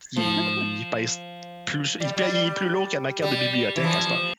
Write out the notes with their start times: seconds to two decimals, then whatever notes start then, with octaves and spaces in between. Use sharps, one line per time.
0.16 F3
2.00 G3
2.17 G3
3.22 G3
3.76 E3
3.84 F3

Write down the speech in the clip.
Il, il pèse plus, il, est plus lourd qu'à ma carte de bibliothèque à ce temps.